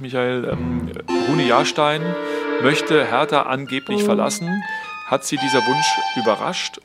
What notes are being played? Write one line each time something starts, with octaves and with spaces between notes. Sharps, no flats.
E2 C#3 F3 B3
C4 F4 A5
D4 E4 A4 A#4
F6
G#3
C7
G#5
A5
D#6
G5 A5